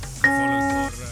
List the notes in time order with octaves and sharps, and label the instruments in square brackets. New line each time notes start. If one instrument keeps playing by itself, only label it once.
[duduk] C#4 [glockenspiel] A#6